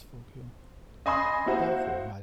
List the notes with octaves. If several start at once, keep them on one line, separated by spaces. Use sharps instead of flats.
D#5 G#5 B5 C6 D#6
A#3 E4 F#4 C5